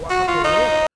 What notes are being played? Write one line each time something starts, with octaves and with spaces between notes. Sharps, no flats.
F#4
F4
D#4